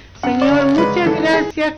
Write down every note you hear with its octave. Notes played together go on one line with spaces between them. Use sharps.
F#2 F#5
D5
C#3
C#5
G#3 B4
E3 A4
G#4